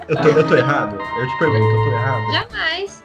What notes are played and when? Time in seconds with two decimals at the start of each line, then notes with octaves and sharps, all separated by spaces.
0.18 C#3 E3 A3
0.35 D#4
1.00 A#5 C6
1.47 A2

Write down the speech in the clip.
eu, tô, eu tô errado? Eu te pergunto, eu tô errado? Jamais.